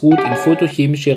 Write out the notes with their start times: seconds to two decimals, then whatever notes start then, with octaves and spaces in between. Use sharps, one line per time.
0.11 F#5
0.18 G4
0.25 G#5
0.32 C#5